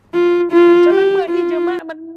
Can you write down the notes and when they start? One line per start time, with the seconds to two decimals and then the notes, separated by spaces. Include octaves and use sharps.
0.14 F4
0.52 F4
0.91 G4
1.29 F4